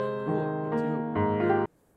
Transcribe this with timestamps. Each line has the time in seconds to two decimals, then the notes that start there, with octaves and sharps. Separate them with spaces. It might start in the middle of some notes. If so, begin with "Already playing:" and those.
Already playing: C3 G#3 C5
0.28 D#3
0.72 A#3
1.15 G#2
1.40 F4
1.49 G4